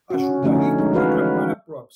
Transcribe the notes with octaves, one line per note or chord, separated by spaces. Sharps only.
C#4 F#4
D3 F3 A3 C#4 D#4
G#3 D#4
E3 F#4 B4 F5